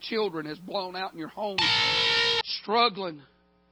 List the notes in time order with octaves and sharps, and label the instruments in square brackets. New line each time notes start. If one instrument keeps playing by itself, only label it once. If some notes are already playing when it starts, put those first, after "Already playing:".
[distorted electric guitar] A#4 A5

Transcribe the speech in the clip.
children is blown out in your home's struggling,